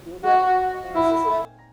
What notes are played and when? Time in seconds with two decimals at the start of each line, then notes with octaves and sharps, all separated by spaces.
0.24 F#4
0.95 E4